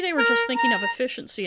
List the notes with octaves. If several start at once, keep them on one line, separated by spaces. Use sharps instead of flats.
A#4
A#5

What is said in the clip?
they were just thinking of efficiency